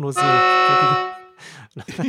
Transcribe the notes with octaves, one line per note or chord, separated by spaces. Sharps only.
F#4 E6